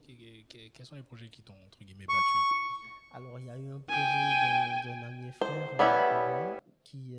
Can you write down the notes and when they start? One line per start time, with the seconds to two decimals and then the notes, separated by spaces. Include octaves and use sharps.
2.09 C#6
3.88 G5 G#5
5.41 C5
5.79 G3 B3 C#4 E4